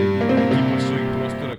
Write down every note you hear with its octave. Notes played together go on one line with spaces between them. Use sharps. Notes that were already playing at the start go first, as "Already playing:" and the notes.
Already playing: G2 G3
A#3
C4
A#2 A#3
C3 C4